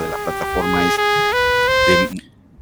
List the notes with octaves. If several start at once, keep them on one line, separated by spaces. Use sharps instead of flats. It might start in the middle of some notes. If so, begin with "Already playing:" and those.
Already playing: G#4
G4
G#4
G#4
B4
C5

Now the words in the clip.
de la plataforma es de